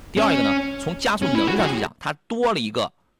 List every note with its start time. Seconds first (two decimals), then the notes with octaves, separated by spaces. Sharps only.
0.17 C#4
1.22 C#4
1.35 E4
1.47 F#4
1.60 F#4
1.64 G#4